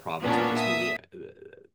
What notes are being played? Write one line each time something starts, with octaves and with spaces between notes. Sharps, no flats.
A#2 B3 C#4 D4
E5 D#6